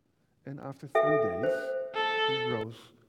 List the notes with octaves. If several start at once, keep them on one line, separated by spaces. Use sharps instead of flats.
A4 E5 G5
C5
A4